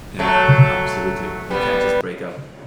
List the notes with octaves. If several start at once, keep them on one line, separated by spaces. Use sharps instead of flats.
F#3 A3
G3 B3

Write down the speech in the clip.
Yeah, absolutely. You can't just break up